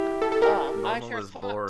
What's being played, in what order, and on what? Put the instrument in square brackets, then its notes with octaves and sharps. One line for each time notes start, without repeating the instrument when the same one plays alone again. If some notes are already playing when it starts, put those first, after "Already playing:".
Already playing: [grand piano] E4 G4
[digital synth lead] A4
A4
[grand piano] G4 [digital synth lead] A#4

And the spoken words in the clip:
um, i sure as boring.